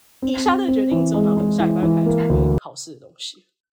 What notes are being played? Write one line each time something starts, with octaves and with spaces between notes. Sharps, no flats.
C4
C4
C4
E3
G#3
G#3
E3
E3
A#3
D2